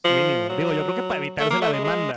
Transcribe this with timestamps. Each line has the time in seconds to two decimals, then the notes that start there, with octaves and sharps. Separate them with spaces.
0.05 F3
0.49 F#3
1.39 A3
1.50 A#3
1.62 A3
1.73 G#3
1.84 G#3